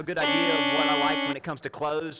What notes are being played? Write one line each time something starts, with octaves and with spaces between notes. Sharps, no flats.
C#4 D4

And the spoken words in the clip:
a good idea of what I like when it comes to clothes.